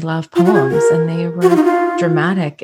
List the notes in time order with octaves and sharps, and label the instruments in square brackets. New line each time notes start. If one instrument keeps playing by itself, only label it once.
[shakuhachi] F4
F#4
G#4
A#4
F#4
F4
D#4
F4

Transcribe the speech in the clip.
love poems, and they were dramatic,